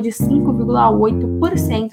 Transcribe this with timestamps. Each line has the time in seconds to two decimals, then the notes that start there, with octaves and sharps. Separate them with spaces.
0.20 C#2 A#2
1.11 F2
1.54 F2 A2 D#3